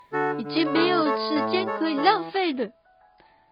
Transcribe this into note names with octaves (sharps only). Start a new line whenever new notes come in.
D3 F#4 A4
D3
C#5
A3 G#4 B4
A3 A4 C#5
A2 A4 C#5
G#3 A4 C#5
E3 A4 C#5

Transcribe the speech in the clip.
已经没有时间可以浪费了。